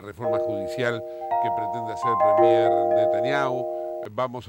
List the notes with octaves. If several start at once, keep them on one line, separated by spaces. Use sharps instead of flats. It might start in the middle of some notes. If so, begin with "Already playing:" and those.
F4 A#4 D#5 G5
G5
F5 A#5
G5 C6
D#5 G5
F4 A#4 D#5 G5
F5
D#5